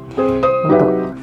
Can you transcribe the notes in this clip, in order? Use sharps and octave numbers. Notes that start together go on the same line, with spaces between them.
C4 G#4 C5
C5 D#6
F#3 D#4 G4 B4 E5